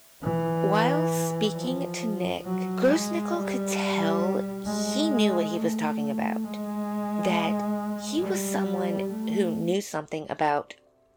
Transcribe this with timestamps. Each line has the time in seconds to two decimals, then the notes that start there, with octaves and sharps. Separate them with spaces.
0.23 E3
1.56 F3
2.44 F#3
2.89 G#3
3.34 G3
4.67 G#3
5.56 A3
6.44 G#3
8.21 G3
9.10 A3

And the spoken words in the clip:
While speaking to Nick, Grossnickel could tell he knew what he was talking about. That he was someone who knew something about